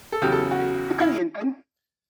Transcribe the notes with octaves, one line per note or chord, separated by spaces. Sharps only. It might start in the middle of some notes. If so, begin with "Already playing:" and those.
A4
E2 C#3 F#3 G4
A4
F#4
E4